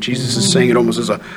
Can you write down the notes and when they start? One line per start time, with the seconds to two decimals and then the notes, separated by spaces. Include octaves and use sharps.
0.12 C3
0.24 A#2
0.36 G3
0.48 F3